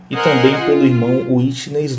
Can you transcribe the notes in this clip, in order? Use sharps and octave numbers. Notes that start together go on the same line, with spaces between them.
A#4 C5 D#5 F#5 G#5
F4